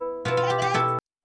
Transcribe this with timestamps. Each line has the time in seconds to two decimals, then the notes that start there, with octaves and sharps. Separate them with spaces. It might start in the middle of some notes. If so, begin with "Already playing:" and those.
Already playing: B3 E4
0.25 B2 B3 E4 F4
0.37 F4
0.50 G4
0.62 G4
0.74 B2 B3 E4 A4